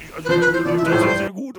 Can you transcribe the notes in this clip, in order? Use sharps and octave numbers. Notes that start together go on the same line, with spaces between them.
B4
F3 C5
B4
E3
C5
F3 D5
E3
E5
F3
B4
A2 A3 C5
G2 G3